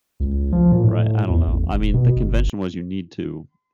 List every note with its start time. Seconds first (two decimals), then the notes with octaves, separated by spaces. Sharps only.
0.20 C#2
0.52 F3
0.72 A#2
0.84 A2
1.30 E2
1.47 A1
1.71 D#1
1.94 B2
2.16 G1